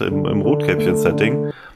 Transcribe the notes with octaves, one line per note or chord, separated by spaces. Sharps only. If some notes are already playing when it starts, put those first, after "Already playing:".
D3
D3
A3
D3